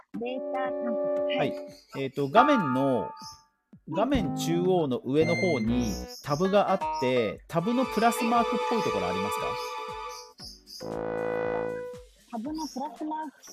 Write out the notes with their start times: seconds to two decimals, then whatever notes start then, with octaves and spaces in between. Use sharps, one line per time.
0.24 C#4 F#4 D5
2.36 A5 D6 D#6 F6 G#6
4.14 G#2 D#3 G#3 C4
5.21 A#2 C7
5.68 B1 B3
6.45 C#4
6.68 F4
6.81 D#3
7.16 D#5
7.63 A4 B4 D6 D#6
10.82 A1 B4